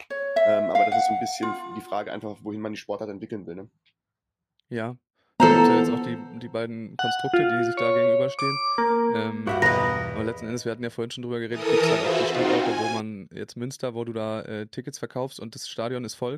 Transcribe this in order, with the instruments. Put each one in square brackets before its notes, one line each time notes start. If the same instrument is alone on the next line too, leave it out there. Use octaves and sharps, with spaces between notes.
[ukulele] C#5
E5
F5
F#5
F4
[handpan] E3 B3 [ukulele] A4 C5 A#5
[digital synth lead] F#5
F4
C#5
D6
A#3
[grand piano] G2 [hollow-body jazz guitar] F#4 E5 F#5
[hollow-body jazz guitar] E2 B2 A#5 [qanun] B4 D#5 [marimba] A#6
[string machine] E3 A4 A#4 D#6
F4 F#4 G#4 B4 C5 E5
C4 D#4 F4 F#4
G#5